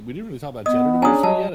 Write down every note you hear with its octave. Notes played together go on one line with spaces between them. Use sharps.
B3 D#5 D#6
C#4 D4 G#4 C#5 G#5 A#5 D#6
F#3 D#5 A5